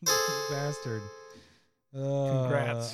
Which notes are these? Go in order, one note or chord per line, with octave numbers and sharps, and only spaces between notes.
G#4 A4 C5